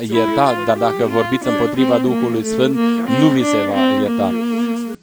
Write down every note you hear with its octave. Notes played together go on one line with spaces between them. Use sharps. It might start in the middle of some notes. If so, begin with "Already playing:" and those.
E4
F4
G4
F4
D4
C4
A#3
A3
A#3
C4
D4
C4
A#3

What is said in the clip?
ierta, dar dacă vorbiți împotriva Duhului Sfânt, nu vi se va ierta.